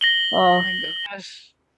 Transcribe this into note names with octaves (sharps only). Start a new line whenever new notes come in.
A#6 F#7 G7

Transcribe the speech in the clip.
oh Oh, my gosh.